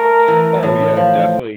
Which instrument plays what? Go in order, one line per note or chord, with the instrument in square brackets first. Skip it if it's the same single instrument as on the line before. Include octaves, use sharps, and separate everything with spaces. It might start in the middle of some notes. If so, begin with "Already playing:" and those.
Already playing: [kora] A3 [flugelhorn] A#4
[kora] E3
A2
F3